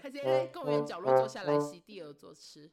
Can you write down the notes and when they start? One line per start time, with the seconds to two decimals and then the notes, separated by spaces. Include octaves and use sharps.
0.25 C3
0.65 D3
1.06 C3
1.46 D3